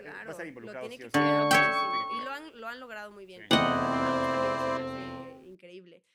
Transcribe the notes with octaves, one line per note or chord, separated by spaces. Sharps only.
D3 C#6
C#5 E5 G5
F1 E2 E4 C5 D5 D#5 F#5 G5
C4